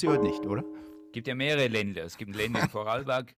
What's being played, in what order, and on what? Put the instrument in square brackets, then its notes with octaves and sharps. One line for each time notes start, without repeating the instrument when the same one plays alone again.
[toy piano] D#4 G#4 C#5 D5 F#5 C6